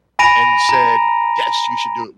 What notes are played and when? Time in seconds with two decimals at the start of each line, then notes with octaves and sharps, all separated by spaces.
0.19 G#5 B5 A#6 D7 D#7 F7
0.69 A#5